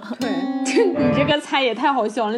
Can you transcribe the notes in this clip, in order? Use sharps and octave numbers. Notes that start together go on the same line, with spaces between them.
C4 C#4
E2 G#2 D3 D5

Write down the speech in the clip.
对，你这个猜也太好笑了！